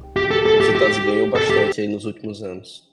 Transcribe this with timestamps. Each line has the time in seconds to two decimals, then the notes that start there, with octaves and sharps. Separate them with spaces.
0.17 G4
0.31 A4
0.46 A4
0.61 G4
0.76 G4
1.36 A4
1.50 G4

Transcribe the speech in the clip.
o Citados ganhou bastante aí nos últimos anos.